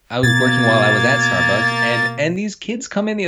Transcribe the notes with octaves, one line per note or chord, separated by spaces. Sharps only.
B2 A#3 G#6 A6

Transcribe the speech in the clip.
I was working while I was at Starbucks, and and these kids come in the